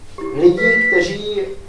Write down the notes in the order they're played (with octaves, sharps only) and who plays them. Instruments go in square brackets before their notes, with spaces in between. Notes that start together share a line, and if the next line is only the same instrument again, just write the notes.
[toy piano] E4 G4
[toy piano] B4 [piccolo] B6